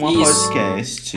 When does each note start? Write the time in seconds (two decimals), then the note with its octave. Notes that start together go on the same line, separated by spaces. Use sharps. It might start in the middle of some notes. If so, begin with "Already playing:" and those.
0.15 G#2 F#3 A4 D5 C#6